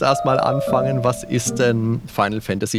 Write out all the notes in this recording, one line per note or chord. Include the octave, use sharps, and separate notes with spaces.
D#5 F5
D#5
D5 E5
C#5 D#5
B2 G3 A#3 D5 E5
B2 G3 A#3